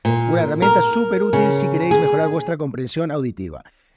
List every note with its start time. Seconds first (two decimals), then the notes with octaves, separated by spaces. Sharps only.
0.05 A#2
0.62 A#4
1.33 C#3
1.91 G#4